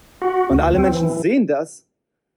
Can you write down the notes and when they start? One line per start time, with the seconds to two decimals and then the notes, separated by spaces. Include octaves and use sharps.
0.22 F#4
0.51 D2
0.75 C4
0.92 E3